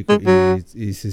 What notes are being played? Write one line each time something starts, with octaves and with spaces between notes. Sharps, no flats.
G#3
F#3